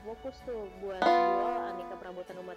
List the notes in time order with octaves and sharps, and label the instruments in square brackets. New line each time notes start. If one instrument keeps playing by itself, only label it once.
[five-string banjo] B3 F4